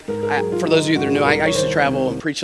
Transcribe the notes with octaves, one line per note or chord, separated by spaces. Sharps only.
G#2 A#4
A#4
F#3 G#4
F4
D#3 D#4
G#2 F#4
G#4
F#4
C2 A#4
C#5
D#3 C5
C3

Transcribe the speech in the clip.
I, for those of you that are new, I, I used to travel and preach